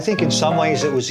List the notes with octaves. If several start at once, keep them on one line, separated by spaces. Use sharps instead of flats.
C#5
A#2 G3 A#3 C5 E5
C#5 F5
C5
A#4 C#5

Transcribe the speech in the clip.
think in some ways it was